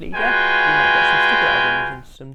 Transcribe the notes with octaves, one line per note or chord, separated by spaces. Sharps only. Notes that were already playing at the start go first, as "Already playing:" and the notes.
G#3 F4 F#4 B4 G5 G#5